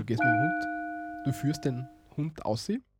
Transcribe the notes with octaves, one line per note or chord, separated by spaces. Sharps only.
D#4 F5 F#6 D7